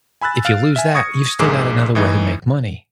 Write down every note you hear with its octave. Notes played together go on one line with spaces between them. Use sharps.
G#5 B5 E6 F#6 A6
F5 F6 A6 D7
E5 G#5
C#6 D#6 G#6 A#6 C#7
A#1 G#2 G#4 A#4 D6 E6
A2 E3 D#4